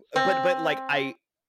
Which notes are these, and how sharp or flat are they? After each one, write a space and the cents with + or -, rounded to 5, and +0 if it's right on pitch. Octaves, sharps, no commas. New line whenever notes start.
C4 +15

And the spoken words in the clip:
but but like i